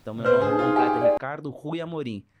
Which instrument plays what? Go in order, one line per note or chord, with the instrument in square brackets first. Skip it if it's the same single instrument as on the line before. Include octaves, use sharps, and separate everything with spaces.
[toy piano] B4 [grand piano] C5
[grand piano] G#4
[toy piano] D#4
[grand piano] F4
[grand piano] G4 [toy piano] G#5
[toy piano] D5